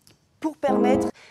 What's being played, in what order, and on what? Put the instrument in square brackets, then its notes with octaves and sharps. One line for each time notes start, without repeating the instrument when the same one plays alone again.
[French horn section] G#2 A#3 E4 [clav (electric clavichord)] G#3 C4 G#4